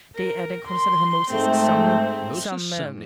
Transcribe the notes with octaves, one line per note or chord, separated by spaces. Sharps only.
A#4
C6
G#2 A3 C4